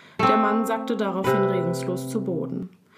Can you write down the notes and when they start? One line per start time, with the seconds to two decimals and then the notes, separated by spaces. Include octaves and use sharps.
0.19 A3 C4
1.24 C3 B4